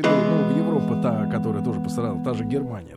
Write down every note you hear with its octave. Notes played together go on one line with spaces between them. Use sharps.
E3 G#3 B3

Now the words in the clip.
в виду, ну, Европа та, которая тоже пострадала, та же Германия,